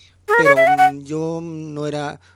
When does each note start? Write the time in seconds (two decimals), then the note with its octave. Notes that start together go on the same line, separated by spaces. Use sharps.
0.28 G#4
0.34 A#4
0.44 C#5
0.56 E5
0.67 F#5
0.78 F#5